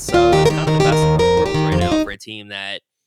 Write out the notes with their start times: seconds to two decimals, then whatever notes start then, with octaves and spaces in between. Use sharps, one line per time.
0.09 G4
0.14 D#2 F4
0.32 D#3 G4
0.45 A#4
0.50 D#3 G4
0.67 D#3 A#4
0.80 D#3 G4
0.92 A#4
1.02 D#2
1.19 F2 A#4
1.37 D#3
1.46 G4
1.54 D#3
1.72 F2 G4
1.81 F4
1.92 D#4